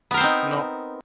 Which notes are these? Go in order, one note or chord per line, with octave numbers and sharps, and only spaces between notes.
B3 C4 D#4 A#4 C5